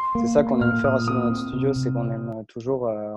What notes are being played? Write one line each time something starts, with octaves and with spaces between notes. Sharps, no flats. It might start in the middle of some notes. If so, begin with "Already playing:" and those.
Already playing: C6
A#3
A#3
A#2 F6
A#2 D#6
A#3 D#6
C4
C3
C3
C4